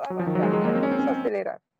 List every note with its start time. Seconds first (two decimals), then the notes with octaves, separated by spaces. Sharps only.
0.10 F#3
0.19 F3
0.27 D#3
0.35 F#3
0.43 G#3
0.53 G#3
0.65 A#3
0.75 C4
0.83 C#4
0.92 C4
1.00 C#4